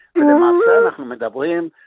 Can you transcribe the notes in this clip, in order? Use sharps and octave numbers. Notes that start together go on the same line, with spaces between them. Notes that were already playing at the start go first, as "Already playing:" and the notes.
F4
D4
F4
A#4